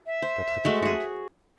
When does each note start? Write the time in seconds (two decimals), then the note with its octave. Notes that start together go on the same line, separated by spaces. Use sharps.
0.06 E5
0.22 C5
0.65 G#3 A3 F#4
0.82 F#4 G#4